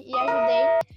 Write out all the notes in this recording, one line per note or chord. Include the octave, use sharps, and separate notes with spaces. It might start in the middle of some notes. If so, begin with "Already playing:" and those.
D#6
E5
A#4